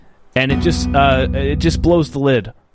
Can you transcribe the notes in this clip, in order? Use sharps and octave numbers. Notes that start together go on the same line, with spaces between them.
B1 E2 B3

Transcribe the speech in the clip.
and it just uh, it just blows the lid